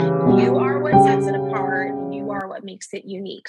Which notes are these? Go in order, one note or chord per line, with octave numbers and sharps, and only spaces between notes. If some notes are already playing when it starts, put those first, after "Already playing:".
Already playing: C#3 E3 G3
B2 G3
C#3 G3 G5